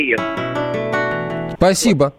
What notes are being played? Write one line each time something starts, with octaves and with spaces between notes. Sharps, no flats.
C#4 E4
B2 E4
B2 D4
A3
D4 F#4
E3
E3